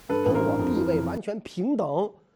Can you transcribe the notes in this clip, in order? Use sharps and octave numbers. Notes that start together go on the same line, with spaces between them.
G2 A4 B4
A1
A#4 C5
G2
F2
E3
F2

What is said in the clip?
跟我地位完全平等，